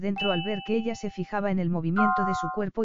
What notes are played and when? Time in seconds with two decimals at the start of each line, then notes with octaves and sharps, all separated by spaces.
0.16 G5 E7 F#7
1.96 F#5 C6 D#6 F6 F#6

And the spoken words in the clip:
dentro al ver que ella se fijaba en el movimiento de su cuerpo